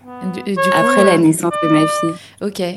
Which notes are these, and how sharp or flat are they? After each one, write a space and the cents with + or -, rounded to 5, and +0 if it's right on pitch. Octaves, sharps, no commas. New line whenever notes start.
B3 +10
C#5 -25
D5 +30